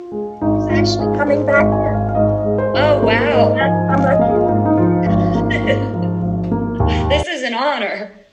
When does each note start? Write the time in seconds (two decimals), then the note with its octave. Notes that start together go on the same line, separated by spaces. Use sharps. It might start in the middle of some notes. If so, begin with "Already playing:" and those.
Already playing: F4
0.12 G#3
0.41 G#1 D#4
0.69 G#1 F4
0.99 G#2 G#4
1.28 G#3 C5
1.49 D#5
1.57 G#1
1.72 G#5
1.86 G#1
1.94 F5
2.09 F5
2.15 G#2 D#5
2.44 G#3
2.58 C5
2.74 G#1
2.98 C5
3.02 A#3 A#4
3.32 G#2 D#5
3.61 F3 G#5
3.89 G#1 G#5
4.00 F5
4.11 D#5
4.19 A#3 F5
4.30 G#4
4.34 F4
4.48 G#2
4.65 D#4
4.78 F3 F4
5.06 G#1
5.35 A#3
5.64 G#2
5.94 F3
6.22 G#1
6.51 A#3
6.80 D#2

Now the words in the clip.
He's actually coming back in. Oh wow! That's how much he loves you. this is an honor.